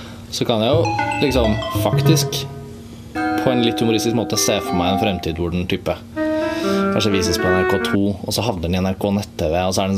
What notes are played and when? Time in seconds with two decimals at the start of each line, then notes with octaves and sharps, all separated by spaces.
0.73 A2
0.85 G#5
0.99 D4
1.11 E7
1.30 C#2
1.44 E5
1.62 C6
1.75 G#2
1.93 C#3
2.05 C#3
3.15 D#4 B4 F#5 D#6 F6 G6
4.34 G4 D6
4.64 C4 F5 G5
6.16 D#4
6.42 E4
6.63 G3
7.10 A3
7.26 E4
7.38 F#4
7.80 A#3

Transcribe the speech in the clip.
så kan jeg jo liksom faktisk på en litt humoristisk måte se for meg en fremtid hvor den type kanskje vises på NRK2, og så havner den i NRK nett-TV, og så er det